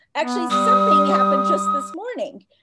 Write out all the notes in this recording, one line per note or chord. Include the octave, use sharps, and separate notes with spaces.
B3
G3 D#6